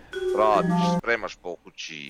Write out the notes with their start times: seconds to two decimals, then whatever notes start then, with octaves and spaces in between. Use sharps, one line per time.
0.13 F#4 G4
0.28 G4
0.54 F3 G3 D#4
0.70 F5 A5 D6
0.82 C5